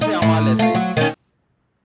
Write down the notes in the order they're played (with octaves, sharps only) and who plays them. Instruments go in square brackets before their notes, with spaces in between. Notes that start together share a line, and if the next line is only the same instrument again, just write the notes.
[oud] D#4
A2 E4
A3 F4
F#3
D#3 C#4